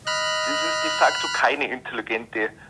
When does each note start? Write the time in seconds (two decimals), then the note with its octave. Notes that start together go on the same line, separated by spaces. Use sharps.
0.07 D#5 B5 F6 F#6